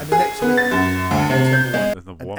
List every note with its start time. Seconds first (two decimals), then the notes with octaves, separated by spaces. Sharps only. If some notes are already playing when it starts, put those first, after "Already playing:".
0.12 G#4
0.42 B3
0.57 A6
0.71 F#2
1.11 D2
1.30 C3
1.53 G6
1.74 G#3